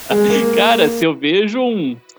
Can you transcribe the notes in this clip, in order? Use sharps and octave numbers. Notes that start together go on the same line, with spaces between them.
G#3
A#3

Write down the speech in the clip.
Cara, se eu vejo um,